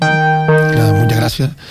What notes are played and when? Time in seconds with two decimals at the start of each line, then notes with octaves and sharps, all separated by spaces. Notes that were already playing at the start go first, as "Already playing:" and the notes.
0.02 D#3 G5
0.48 D#3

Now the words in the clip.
Nada, muchas gracias